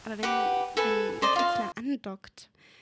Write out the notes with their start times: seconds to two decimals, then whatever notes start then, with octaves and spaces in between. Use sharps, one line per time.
0.23 G4 B4 F#5
0.77 A4 B4 G#5
1.22 C5 D5 D#5
1.36 F4 F5